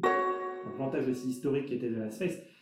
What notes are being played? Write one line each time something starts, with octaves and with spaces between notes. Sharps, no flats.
F#4 C#5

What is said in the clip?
un plantage aussi historique qui était de la Space.